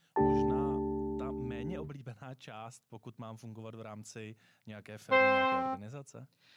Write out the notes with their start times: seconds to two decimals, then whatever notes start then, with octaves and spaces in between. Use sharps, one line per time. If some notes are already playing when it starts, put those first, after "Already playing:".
0.16 C#2 A3 D4 G4 A5
5.10 C4 C5